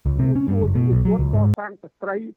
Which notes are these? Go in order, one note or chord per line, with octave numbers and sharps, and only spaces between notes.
C#2
C3
C#4
G2
F#1
B2
B1
F#3
C#2
G#2